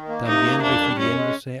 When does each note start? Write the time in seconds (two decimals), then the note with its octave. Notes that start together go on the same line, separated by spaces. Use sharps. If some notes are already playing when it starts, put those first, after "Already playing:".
Already playing: D#3
0.09 A#3
0.26 C3 D#4
0.45 A#3
0.62 F2 D4
0.81 G3
0.98 F#2 C#4
1.16 G#3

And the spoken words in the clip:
también refiriéndose